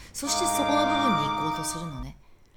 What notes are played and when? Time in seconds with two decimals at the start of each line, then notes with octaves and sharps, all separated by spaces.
0.26 A2 G#3 D#4 F5 D6